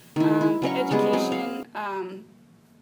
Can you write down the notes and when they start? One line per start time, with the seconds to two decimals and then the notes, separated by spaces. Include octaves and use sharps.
0.16 D#3 E4
0.41 E4
0.62 F#3 C#4 A#4 C#6
0.91 G3 G#3 B3 G#4
1.13 F#3 C4 G#4
1.32 F5